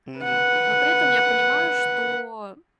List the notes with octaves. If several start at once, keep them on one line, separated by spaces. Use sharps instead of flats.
B4 F#5